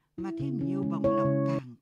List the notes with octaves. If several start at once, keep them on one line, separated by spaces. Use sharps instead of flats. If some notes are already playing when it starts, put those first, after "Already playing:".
E4
C#3
C#4
G#3
E4 C#5
C#3